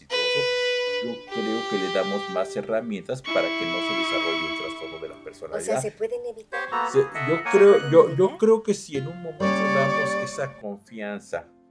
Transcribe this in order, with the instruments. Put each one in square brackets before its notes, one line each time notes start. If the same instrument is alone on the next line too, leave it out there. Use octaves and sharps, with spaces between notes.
[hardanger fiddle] B4
G4
[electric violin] E4 C#6
[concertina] G4 C5 C#5
A#3 B3 F#4 A4 A#5
G#4
A4 D#5 E5 F#5
A#3 A#4 C#5 F#5 G#5
D#5 F#6
[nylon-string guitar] F4
[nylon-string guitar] G3 A#3 C#4 [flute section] C#5 C#6 [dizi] D5